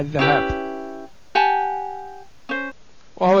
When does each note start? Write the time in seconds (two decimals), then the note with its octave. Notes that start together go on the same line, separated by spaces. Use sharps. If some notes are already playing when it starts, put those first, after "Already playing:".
0.19 C#4 E4 G4 B4
1.35 G4 F#5 G#5 A5
2.49 C#4 C5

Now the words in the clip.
الذهاب. وهو